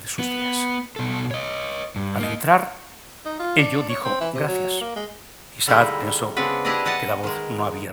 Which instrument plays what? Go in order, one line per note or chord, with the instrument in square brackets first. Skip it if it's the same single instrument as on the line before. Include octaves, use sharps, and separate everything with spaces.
[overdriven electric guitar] B3
B2 A4
C#5 D#5
G2
A#3 D#5
[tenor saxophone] D#4
F4
D4
C#5
C4
E3
C3
F#3
A#3
G#3
[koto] D3 G3 G#3 D#4 E4
C#3 G#3 B3 C4 D4 B4
D4 E4 G4 G#4 D5 D#5
B4 D#5 F#5 A5
D#3 G#3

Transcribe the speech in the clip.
de sus días. Al entrar, ello dijo gracias y Saad pensó que la voz no había